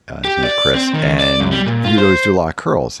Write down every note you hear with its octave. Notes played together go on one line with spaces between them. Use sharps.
G4
D5
C4
D#3
D5
F#2
G3
A#2
F4
C5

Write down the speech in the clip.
Uh, his name was Chris, and he would always do a lot of curls.